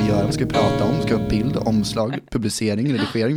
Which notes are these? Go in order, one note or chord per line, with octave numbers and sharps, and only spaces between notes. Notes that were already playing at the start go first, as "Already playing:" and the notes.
Already playing: A#1 C#3 C#4
D#3
A#1 C#3 C#4
G#2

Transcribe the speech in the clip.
vi göra, vad ska vi prata om, ska vi ha bild, omslag, publicering, redigering.